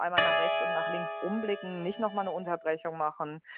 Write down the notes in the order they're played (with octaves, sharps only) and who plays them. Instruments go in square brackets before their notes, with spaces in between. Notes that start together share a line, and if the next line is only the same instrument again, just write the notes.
[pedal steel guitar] G#4 D5 [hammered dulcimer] E5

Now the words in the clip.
einmal nach rechts und nach links umblicken, nicht nochmal eine Unterbrechung machen,